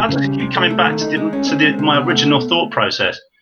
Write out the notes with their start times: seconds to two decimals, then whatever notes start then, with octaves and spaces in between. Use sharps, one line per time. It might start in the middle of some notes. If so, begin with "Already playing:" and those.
0.09 C#3
0.24 G3
0.40 C3
0.56 A3
0.70 A3
0.86 D#3
1.01 D#4
1.17 G#3
1.33 C#4
1.48 C4
1.63 G#3
1.79 C3
1.94 B3
2.10 A3